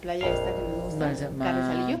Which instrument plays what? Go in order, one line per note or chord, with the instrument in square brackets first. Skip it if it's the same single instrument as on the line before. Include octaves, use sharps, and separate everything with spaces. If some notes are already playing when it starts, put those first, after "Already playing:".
[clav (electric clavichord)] A#1 F2 F5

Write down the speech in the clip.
playa esta que nos gusta, Más- más- Carrizalillo.